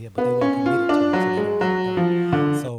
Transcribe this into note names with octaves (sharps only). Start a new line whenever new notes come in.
B3
C#4
F4
D4
F#3
G#3
F#3
F3
D3